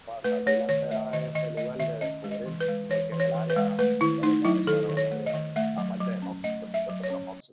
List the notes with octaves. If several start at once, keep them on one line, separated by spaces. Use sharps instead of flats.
A3 B4
A3 C#5
D#3 C#5
A3 E5
D#3 D#5
D#3 D#5
A3 D#5
D#3 E5
C#4 D#5
G#3
D#5
E3
B4
G#3
E3 C#5
E3
C#5
E3
B4
G#3
A3 B4
D#3 E4
A3 D#4
F#3 E4
D#3 A4
D#3
C#5
A3
D#5
D#3
A3 E5
F#3
F#3
C#4
A3 D#5
F#3
E5
F#3
C#5
C#4